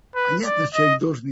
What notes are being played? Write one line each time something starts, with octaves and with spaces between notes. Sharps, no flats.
B4
D5
D#5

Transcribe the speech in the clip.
понятно, человек должен